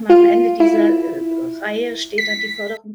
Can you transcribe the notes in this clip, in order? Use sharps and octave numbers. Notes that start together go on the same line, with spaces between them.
F4
E4
B6